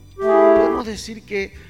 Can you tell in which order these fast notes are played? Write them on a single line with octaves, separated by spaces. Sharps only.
G4 A3 G#4 E4